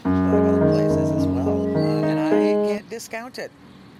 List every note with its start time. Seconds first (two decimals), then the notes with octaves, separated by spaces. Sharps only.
0.05 F#2
0.33 G#3
0.61 D#3
0.90 F#1
1.18 F#2
1.46 G#3
1.75 D#3
2.03 D#4
2.32 G#3